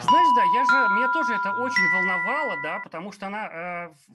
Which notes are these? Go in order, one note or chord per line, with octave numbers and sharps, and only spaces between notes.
B5
F6
B6